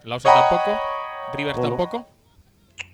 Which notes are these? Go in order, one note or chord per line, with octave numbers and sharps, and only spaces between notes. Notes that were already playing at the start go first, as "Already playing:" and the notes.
C#5 D#5 F#5 G5 A#5 B5